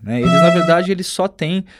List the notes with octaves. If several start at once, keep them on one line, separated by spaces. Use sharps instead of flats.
F3 E5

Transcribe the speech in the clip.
Né? Eles, na verdade, eles só têm